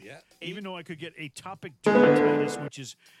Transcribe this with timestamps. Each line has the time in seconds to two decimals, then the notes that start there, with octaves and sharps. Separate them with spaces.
1.86 G#3
1.95 B3
2.03 D3